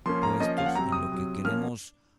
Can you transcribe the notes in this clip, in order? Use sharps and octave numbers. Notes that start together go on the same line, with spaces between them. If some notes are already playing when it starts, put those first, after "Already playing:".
F3 A#3 C#4 C6
A#5
F3 A#3 C#4 D#5
F5
F#5
C3 F#3 C4 A#5
D#6
C3 F#3 C4
F3 A#3 C#4 F6